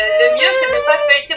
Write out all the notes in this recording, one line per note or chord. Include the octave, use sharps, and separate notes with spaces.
D#5
C5
D5